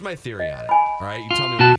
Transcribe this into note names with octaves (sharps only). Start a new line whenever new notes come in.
D#5
G#5 B5
F4
B2 F#4 A5